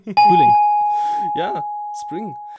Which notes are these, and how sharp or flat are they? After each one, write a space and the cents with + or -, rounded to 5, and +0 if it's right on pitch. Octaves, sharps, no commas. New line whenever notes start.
G#5 +5